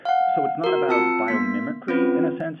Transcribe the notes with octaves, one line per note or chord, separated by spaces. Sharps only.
F5 F#5
F#4 A#4
C4 F4 A5 E6 C#7
A#3 B3 B6
C4 C#4 F4 B4